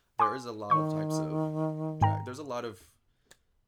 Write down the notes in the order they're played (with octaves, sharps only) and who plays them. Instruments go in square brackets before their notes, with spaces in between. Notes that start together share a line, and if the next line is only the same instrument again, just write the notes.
[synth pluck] G#5 C6 D6
[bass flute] D#3 [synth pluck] C#6 G6
[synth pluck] G#2 G5 A#5